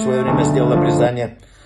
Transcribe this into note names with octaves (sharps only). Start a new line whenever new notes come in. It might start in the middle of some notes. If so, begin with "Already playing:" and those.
Already playing: A3
B1 D3
F3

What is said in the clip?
свое время сделал обрезание,